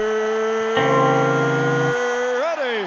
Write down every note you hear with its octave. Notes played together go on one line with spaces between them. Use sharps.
C#3 E3 C4 G4 C5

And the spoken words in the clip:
ready?